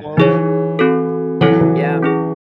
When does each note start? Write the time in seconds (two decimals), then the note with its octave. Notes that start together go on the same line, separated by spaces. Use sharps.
0.17 E3 D#4 G#4 C#5
0.79 C4 F#4 A4
1.41 E3 C4 E4 A4 C#5 F#5
1.51 F#3
1.61 E3
2.03 C#4 E4 G#4